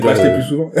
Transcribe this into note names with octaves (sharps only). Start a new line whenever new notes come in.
A#5
B4
D#5
E5